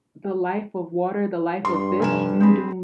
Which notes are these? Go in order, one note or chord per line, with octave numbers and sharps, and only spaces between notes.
G2 C6
F1 G#5 E7
C4 G#4 B5